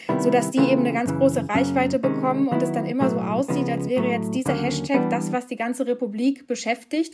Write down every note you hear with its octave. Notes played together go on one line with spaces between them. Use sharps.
C3 D#3 G3 B3 E4
C#3 E3 A3 C4 F4
F#2 C#3 E3
F#2 C#3 F#3 A#3 C#4
C3 D#3 G#3 C#4
D#3 F#3 B3 E4
B1 A2 F#3 A3
C#2 C#3 F3 G#3 B3
A2 F#3 A3
D#2 D3 F#3 A#3 C#4
E3 G3 B3 D4